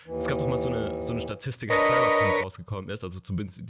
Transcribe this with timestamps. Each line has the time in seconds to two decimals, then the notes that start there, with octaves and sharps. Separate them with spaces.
0.06 D#2 E3
1.70 D4 A#4 B4 C#5 D#5